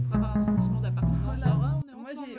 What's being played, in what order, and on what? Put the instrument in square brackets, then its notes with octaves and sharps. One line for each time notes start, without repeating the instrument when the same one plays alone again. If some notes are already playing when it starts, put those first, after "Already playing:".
Already playing: [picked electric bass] B2
B1 G#3
G#3
G#3
B2 F#3
B1 E3
C#3 E3